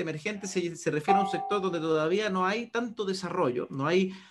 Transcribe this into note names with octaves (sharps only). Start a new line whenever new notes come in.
G#4 F#5 G5 B5 D6